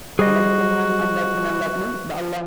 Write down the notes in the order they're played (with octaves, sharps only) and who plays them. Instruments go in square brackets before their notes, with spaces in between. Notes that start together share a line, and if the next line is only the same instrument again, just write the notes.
[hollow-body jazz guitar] G3 [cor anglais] F#4 [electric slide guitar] G#4 C5 D#5